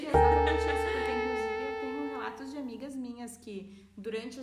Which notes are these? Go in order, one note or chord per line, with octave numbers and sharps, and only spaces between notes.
D2 A4 A#4 G5 G#5